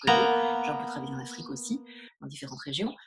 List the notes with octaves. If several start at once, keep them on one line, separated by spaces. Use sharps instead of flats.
A#3 B3 A#5